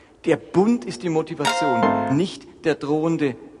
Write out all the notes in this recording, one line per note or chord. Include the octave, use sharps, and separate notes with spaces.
C5 F5 A#5
G#1 A3 C6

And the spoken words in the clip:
Der Bund ist die Motivation, nicht der drohende,